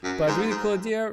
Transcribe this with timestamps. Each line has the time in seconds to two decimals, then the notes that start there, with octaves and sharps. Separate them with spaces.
0.04 F#2
0.27 G#2
0.50 G#2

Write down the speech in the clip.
But really cool idea.